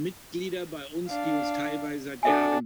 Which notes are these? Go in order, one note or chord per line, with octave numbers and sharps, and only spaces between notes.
D4 F5
D4 F#4 A4 E5 G#5